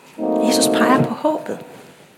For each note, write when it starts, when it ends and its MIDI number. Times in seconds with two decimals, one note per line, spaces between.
0.20 1.10 54
0.20 1.10 57
0.20 1.10 58
0.20 1.10 60
0.20 1.10 63